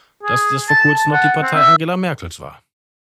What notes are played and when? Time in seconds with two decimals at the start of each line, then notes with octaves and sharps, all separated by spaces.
0.23 G#4
0.69 A5
1.13 F#5
1.42 C4
1.55 E5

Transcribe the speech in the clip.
dass das vor kurzem noch die Partei Angela Merkels war.